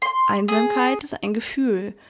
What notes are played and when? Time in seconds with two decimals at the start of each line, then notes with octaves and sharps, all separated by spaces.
0.02 C6
0.48 G#4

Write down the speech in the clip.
Einsamkeit ist ein Gefühl.